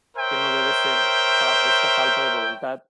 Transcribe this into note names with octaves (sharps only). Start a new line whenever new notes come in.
A#4 C5 C#5 E5 G5